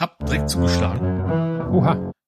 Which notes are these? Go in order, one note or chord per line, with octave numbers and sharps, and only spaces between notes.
D2
F2
F#2
E3
F#1